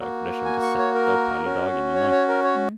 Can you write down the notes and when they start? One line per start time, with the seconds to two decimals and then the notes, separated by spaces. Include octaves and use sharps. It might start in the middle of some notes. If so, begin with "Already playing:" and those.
Already playing: A#3 F#4
0.45 G#5
0.62 C#6
0.78 C#5
0.95 A#4
1.45 C#4 F#4
1.95 C#5
2.12 C#5
2.28 A#4
2.44 C#5